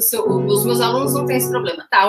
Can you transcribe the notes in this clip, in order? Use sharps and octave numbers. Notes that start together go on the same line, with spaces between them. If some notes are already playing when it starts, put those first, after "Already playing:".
A4
C#3 F#3 B3 G#4
G#4
F#4
C#3 F#3 B3 G#4
F#4
F#4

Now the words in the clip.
seu. Os meus alunos não têm esse problema, tá?